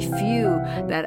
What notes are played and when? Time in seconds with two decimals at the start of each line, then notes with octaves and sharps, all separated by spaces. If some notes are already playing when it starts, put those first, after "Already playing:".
Already playing: C2 C3 E3
0.12 F5 G5
0.45 E5 F#5
0.76 F#3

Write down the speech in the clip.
few that